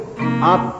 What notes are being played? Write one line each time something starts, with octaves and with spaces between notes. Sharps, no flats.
C3 F3 A#3 C4 D#4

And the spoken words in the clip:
آپ